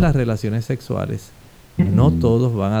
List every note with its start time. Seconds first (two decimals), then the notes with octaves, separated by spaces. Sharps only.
1.79 F3
1.86 G2
1.92 F3
1.99 E2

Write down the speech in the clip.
las relaciones sexuales, no todos van a